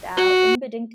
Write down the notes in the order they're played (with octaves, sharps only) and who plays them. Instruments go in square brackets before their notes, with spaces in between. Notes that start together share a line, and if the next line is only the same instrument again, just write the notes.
[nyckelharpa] F#4